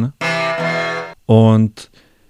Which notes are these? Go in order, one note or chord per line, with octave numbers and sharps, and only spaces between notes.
C3 E3
E2 B2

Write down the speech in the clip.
Ne? Und